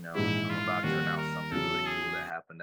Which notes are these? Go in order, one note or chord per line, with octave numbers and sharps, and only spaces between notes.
A#1 G#2 E3 G#3 E4
F4
D#2 D#3 G3 F#4
A#4
E2 C#3 F#3 A4
G#4